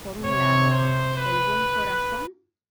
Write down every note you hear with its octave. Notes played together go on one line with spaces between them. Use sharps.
C3 C#5
C5
B4